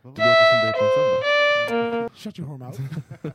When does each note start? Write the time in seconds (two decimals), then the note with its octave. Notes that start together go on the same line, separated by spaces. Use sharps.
0.19 E5
0.75 C5
1.23 D5
1.70 A#3